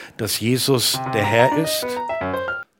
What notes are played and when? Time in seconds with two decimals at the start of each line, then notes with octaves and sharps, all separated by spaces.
0.94 C3
1.06 C3
1.24 A#5
1.39 A#5
1.51 D4
1.64 D#5
1.82 B3
1.97 A#5
2.09 E5
2.21 F#2
2.33 C5
2.48 F6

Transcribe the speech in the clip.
dass Jesus der Herr ist?